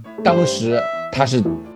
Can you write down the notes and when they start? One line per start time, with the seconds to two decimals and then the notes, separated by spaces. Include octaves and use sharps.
0.18 A3
0.27 G2 G3 C5
0.71 E5
1.15 C3
1.45 E2 E3